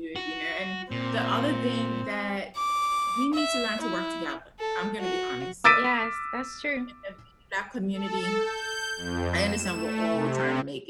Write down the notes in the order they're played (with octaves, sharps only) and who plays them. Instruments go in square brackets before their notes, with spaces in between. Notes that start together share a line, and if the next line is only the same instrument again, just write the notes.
[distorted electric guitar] F#4
[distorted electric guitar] A#2 [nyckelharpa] C4
[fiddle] D6
E5
E4
[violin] A4
F#4
[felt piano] D6 E6 A6 B6 D7 D#7
[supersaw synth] A4
G6
F2
E7
A3
C3